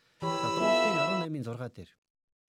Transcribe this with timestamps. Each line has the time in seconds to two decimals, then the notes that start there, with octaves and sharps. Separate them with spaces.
0.22 E3 G4 C#5 B5 E6
0.61 B3 F4 A4 E5